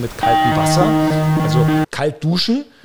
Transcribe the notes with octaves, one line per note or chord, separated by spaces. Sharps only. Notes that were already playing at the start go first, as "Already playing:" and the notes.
D#4 G5
D#3
D#4
D#3
D#3
D#4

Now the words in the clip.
mit kaltem Wasser. Also kalt duschen.